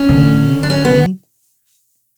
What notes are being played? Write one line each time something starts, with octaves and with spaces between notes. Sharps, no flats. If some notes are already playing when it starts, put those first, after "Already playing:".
Already playing: C#4
D3
D4
C#4
B3